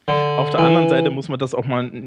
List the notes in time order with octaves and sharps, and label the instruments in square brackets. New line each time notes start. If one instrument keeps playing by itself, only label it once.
[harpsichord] D3
E3